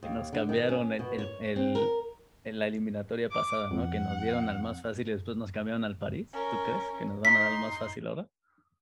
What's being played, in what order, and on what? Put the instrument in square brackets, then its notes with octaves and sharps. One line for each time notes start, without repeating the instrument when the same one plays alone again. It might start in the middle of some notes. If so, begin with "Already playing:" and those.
[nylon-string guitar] D#2
D3
D#3
C#4
B2
C#5
C4
A#4
[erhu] D6
[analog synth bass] F2 [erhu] F#5
[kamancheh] C#4 A#4
[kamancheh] D#4 C6 [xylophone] B6